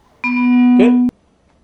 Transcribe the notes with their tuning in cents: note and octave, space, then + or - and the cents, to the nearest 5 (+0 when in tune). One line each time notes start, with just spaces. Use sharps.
B3 +0